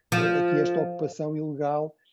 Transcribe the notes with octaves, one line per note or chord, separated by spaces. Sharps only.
F3